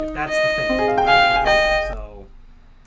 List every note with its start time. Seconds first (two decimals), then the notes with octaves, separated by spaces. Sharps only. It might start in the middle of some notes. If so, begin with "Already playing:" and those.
Already playing: D#4
0.29 D#5
0.69 C4
0.79 G#4
0.88 F5
0.98 G5
1.08 F5 G#5
1.36 G#5
1.46 D#5 G5